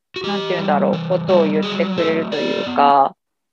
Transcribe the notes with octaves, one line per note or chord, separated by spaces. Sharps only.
F#4
E3 G4
G3
E3
G3
F#3 G#4
A3 A4
F#3 D5
B3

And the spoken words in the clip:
なんていうんだろう、ことを言ってくれるというか、